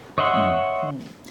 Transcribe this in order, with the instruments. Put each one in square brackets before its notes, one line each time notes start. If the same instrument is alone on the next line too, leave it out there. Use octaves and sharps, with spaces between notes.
[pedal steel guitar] C#5 D#5 E5 F#5 C6